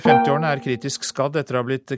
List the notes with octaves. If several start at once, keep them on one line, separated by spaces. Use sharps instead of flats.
A#3 G5